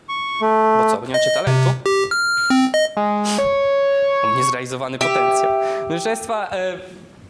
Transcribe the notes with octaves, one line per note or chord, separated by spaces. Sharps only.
C#6
A3
D#5
C3
G4
F6
C4
D#5
G#3
C#5
G4 E5